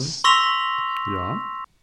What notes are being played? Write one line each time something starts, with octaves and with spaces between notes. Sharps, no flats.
C6 C#6 E6 A#6 B6 F7